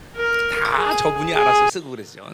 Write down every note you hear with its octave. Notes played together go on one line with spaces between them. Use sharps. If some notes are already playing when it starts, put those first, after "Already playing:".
A#4
G#4
G#4